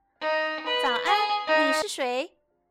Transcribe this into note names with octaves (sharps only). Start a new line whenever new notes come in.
D#4
B4
G#4
D#4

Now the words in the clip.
早安，你是谁？